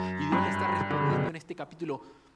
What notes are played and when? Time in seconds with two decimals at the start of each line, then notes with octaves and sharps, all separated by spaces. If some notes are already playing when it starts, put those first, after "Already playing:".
Already playing: F#2
0.32 G2
0.90 D3
1.00 C#3
1.09 B2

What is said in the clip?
Y Dios le está respondiendo en este capítulo,